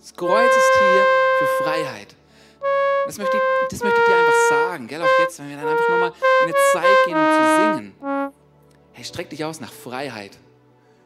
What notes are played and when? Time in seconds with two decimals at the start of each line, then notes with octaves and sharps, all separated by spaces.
0.23 C5
2.64 C#5
3.24 C5
3.83 A#4
5.03 C5
5.63 A#4
6.23 C5
6.53 C#5
6.84 C5
7.13 D#4
8.03 C#4